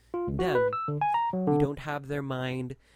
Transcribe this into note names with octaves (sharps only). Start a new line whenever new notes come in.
F4
C#2
F#4
B4
E6
D3
G#5
A#5
F#3
D3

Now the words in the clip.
them. We don't have their mind.